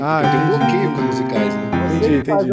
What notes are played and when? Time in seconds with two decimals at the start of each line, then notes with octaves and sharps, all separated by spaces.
0.23 D3 G5
0.61 A#3 G5
0.98 C3
1.36 G#3
1.72 F2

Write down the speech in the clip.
Ah, porque eu tenho um entendi, bloqueio com entendi. musicais, né? Você Entendi, faz entendi.